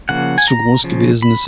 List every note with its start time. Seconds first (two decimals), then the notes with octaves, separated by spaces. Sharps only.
0.09 C#3 F3 A#3 F#5
0.38 G#5
0.48 A#5
0.84 C#3 F3
1.22 B5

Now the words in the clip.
zu groß gewesen ist.